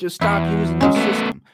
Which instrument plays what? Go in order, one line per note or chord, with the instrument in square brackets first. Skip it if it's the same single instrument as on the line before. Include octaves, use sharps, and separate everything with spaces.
[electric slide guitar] E2 [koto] E4
[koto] F#3 G#3 C#4
[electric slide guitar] A3 B3